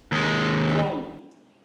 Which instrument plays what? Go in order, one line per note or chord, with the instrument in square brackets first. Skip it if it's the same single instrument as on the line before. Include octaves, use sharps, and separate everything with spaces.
[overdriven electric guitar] D#2 G#3